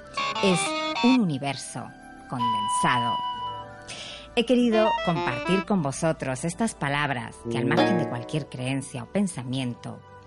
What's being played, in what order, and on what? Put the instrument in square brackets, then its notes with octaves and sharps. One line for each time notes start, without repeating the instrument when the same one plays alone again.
[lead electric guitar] G#3 C#5
A2 A3
D#3 G4
D#4
F#5 A#5
[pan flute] B5
[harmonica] F4
A#5
E5
F3
D4
E4
[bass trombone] A#2
[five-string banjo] F#3 D#4 G#5